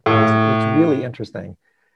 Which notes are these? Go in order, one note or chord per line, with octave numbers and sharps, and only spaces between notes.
A2